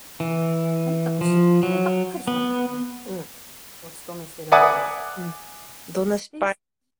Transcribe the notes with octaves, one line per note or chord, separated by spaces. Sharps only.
E3
F3
F#3
B3
D5 E5 F#5 G#5 D6 D#6